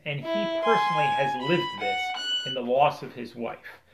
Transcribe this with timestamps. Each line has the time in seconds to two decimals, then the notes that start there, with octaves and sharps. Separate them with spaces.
0.24 E4
0.63 G#5 C6
0.95 G#5
1.42 B5
1.80 F#5
2.17 F#6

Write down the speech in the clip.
And he personally has lived this in the loss of his wife.